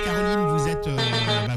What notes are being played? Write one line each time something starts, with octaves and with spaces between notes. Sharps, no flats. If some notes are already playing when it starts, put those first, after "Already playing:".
Already playing: G#3
A3
A3
G#3